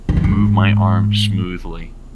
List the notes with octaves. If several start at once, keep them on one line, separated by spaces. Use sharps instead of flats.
G#2
G2
G#2